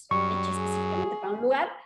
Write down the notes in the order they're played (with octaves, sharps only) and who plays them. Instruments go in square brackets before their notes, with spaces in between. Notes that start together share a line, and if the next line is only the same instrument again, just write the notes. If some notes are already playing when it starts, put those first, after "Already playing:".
[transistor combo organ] F#2 [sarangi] G3 [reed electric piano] C#6
[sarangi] G#4